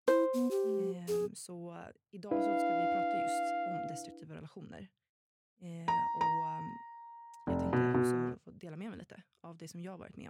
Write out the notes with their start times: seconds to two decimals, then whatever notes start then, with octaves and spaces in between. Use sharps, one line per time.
0.08 E4 C5
0.34 B3
0.51 G4
1.08 G#4
2.31 D4 E4 B4 F5
5.88 A#5
6.21 A#5
7.47 F1
7.73 B2
7.94 B2